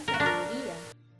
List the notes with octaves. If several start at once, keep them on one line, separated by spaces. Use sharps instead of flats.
A#4
F#4
D4
A#4